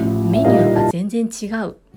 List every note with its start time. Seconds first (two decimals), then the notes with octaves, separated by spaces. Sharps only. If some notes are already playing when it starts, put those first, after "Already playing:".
Already playing: A1 A2 F3
0.33 E5
0.44 A#2 G3 A#3 D#4 D#5 F5
0.76 A5